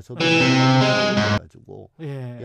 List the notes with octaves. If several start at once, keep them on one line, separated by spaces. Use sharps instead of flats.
E3
C3
G#3
G#2